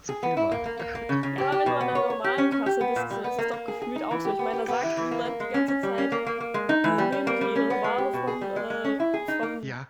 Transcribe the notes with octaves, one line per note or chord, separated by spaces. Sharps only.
G#4
B3
E4
A#3
A#3
A#3
A#3
C#3
C#3
G4
G4
B2
B3
C#5
C#5
G4
C#4
C#4
G4
B3
A#2
G3
B3
A#3
A#3
G#4
G#4
D#4
E3
G4
B3
G4
B3
E4
E3
A#3
A#3
G#3
C#4
C#4
G3
C#4
A#3
A#3
A#3
G#3
D#4
E3
G3
G3
A#3
G3
C#4
B3
G#3
G4
B2
G#4
G3
G#3
G#3
C#4
E4
G#4
D#4
A#3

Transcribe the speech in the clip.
zu viel war. Ja, aber wenn du an einer normalen Kasse bist, dann ist es doch gefühlt auch so. Ich meine, da sagt niemand die ganze Zeit, äh, nehmen Sie Ihre Ware vom, äh, vom ja.